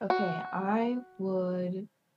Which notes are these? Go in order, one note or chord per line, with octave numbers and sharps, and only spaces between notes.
F#4